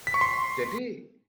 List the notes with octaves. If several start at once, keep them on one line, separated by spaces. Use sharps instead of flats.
B6
C#6
C6